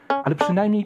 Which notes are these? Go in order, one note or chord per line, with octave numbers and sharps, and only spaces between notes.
C#4
D4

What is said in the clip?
ale przynajmniej